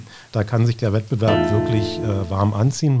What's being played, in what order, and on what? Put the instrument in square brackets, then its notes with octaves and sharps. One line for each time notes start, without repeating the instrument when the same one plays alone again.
[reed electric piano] E2 D#4 F4 [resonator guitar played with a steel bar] A3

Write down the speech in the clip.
da kann sich der Wettbewerb wirklich äh, warm anziehen,